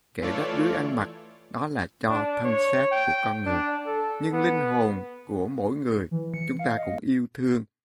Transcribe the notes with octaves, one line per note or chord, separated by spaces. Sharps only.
E3 A3 F4 A4 C#5 D5
D4
C#5
G5
D4
A4
B3
E3
C#7
F5
D#5